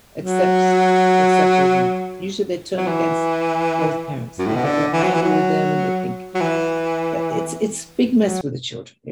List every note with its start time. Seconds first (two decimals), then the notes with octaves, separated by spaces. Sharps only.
0.20 F#3
2.77 F#3
2.87 E3
4.39 F#2
4.47 A2
4.55 B2
4.64 D3
4.93 E3
5.03 F#3
5.13 E3
5.23 F#3
6.35 F#3
6.41 E3
8.18 F#3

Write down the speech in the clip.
accept accept everything. Usually they turn against both parents. They get very angry with them and they think that it's it's big mess with the children.